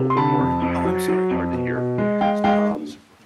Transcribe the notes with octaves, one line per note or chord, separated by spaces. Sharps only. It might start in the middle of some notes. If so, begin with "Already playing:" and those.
Already playing: C3
C6
D3 A5 B5
F2
F2
F#3
F#3
F2
B2
B2
G#3
G#3 F5 G5
G#3 F5 G5